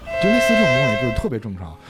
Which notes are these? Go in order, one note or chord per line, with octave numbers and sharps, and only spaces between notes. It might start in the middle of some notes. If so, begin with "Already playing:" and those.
C5 E5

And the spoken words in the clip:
就类似这种东西，就是特别正常。